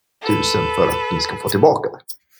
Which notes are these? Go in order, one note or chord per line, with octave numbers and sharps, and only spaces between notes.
A4 B4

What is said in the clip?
tusen för att ni ska få tillbaka det.